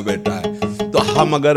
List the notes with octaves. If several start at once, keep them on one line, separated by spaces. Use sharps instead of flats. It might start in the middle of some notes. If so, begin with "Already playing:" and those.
G#3
G#2
G#3
G#2
G#3
G#2 A4
G#4
G#3 F4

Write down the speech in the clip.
बैठा है। तो हम अगर